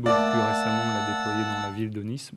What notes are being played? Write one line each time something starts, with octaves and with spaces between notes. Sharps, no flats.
A3 A#3 D5 F#5 A5 E6